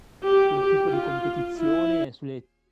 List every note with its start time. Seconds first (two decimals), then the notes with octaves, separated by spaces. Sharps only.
0.23 G4
0.58 G4
0.90 F4
1.58 E4